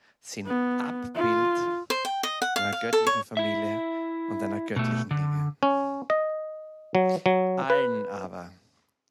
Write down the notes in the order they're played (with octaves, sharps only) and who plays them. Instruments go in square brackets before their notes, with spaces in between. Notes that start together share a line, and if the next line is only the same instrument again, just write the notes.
[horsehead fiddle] B3
F4
[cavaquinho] C5
G5
D#5
F#5
F5
F5
A4
C#5
[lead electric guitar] E4 E5
B2 A3
D3
[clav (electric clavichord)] C#4
D#5
F#3
F#3
B4